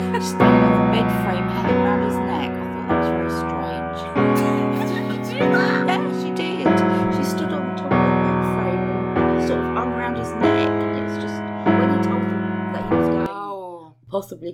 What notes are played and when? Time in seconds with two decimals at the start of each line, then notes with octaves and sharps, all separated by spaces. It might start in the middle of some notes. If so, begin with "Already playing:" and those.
Already playing: F#2 F#3 B3
0.40 C#2 B2 F#3 B3
1.64 F#2 F#3 B3
2.90 E2 E3 B3 E4
4.16 B2 G#3 C#4
5.40 C#3 F#3 B3 F#4
6.66 G#2 F#3 E4
7.91 E2 B2 F#3
9.16 E2 E3 B3 F#4
10.41 G#2 G#3 E4
11.66 G#2 F#3 E4
12.91 E2 E3 B3